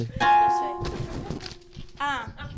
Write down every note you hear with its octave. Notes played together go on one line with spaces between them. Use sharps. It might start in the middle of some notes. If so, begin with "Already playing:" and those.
F4 F#4 G#5